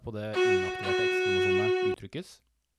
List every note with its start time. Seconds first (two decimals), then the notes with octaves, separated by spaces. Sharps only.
0.34 F#4
0.83 F#4